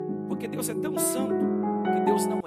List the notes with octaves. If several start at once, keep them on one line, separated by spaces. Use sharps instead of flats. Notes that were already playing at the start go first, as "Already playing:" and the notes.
Already playing: D#3 F#3 F#4 G#4
G#2
G#2
D#3
F#3
F#3 E4
G#2
F#4
G#2
F#3 G#4
F#3 F#5
G#2 A5